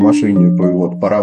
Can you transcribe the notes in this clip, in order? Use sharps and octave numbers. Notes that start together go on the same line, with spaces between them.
D4
F3
D#5